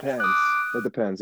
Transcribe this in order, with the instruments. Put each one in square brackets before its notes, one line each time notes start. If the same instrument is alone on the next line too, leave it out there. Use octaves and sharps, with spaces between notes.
[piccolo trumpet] D6 [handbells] D#6 F#6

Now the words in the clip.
know. depends. It depends.